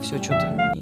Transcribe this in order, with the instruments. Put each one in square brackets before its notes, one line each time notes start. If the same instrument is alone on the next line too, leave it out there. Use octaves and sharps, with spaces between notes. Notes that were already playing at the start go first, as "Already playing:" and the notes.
Already playing: [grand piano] A2 C#4
G3
[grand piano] A#1 [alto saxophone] E5
[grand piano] A3
[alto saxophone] F5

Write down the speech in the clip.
Все что-то не,